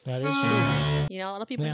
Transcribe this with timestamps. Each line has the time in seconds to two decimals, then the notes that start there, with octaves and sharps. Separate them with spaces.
0.24 C#4
0.44 A#2
0.65 D2 F#4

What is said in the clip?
That is true. You know, a lot of people Yeah.